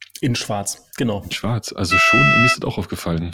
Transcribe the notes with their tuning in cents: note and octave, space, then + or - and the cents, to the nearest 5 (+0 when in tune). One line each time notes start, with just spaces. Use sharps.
E5 +0